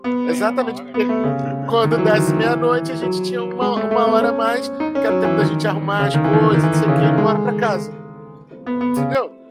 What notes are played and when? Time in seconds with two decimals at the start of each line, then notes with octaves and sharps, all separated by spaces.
0.04 B3
0.94 B3
1.09 A3
1.24 C#3
1.83 D#3
1.91 E3
1.98 F#3
2.13 D#3
2.27 D#3
2.43 E3
3.02 F#3
3.61 G#3
3.76 A3
3.91 A3
4.06 B3
4.21 C#4
4.80 D#4
4.95 C#4
5.09 F#3
5.25 E3
5.39 D#3
5.99 C#3
6.14 D#3
6.24 E3
6.33 D#3
6.44 E3
6.54 D#3
6.63 E3
6.73 D#3
6.88 C#3
7.03 D#3
7.18 G#3
8.66 B3
8.81 B3
8.97 C#3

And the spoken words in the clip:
Ganhar Exatamente, porque quando desse meia-noite a gente tinha uma, uma hora a mais, que era o tempo da gente arrumar as coisas, não sei o que, e ir embora pra casa. Entendeu?